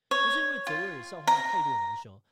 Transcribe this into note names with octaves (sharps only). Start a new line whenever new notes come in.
C#5
F4
A#5